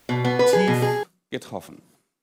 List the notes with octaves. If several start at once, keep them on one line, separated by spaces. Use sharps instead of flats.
B2
B3
B4
G#4
B2
G#4